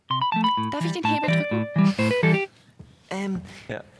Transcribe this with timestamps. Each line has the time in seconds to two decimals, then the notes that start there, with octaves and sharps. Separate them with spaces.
0.10 C3 C6
0.22 B5
0.32 F3 A3 A5
0.44 B5
0.57 A2
0.81 E3 G3
1.04 A2 A5
1.24 C5
1.28 E3 G3 D5
1.51 A2
1.76 E3 G3
1.99 A2 C5
2.11 B4
2.23 E3 G3 A4
2.34 G4